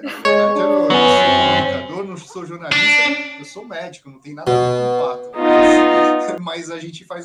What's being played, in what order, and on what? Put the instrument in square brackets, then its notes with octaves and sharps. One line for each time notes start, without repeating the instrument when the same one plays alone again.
[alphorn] G#3 [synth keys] C#5
[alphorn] D4
[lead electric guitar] F#3 C#4 [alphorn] B3
[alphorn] C4
[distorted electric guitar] D4
[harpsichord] B2
[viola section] B3 D#4 F4